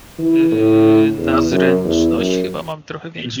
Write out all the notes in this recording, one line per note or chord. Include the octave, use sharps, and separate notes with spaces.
E3
A2
E2
F#2
E2
F#2